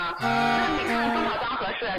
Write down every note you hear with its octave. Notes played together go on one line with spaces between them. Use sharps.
A#3 G4 F#5
A#3
G#4 A5